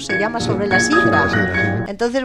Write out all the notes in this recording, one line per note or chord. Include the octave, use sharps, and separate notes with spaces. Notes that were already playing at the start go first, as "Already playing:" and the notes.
Already playing: C#3
D#3 G#6 C#7
A#1
A#1 G#6 C#7
D#6 G#6
F#3
D#6 G#6
F#3 F#6 A#6
G#6 C#7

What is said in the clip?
se llama, sobre la sidra. Entonces,